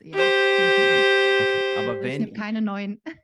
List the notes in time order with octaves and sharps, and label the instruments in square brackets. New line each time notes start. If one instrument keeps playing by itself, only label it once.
[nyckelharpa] G4 C5